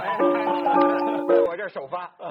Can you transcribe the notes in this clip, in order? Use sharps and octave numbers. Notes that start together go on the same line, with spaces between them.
B5
D4 F4 G#4 C#5 A#5
A5
G#5
D4 F4 G#4 C#5 A5
A#5
A5
F4 A#4 C#5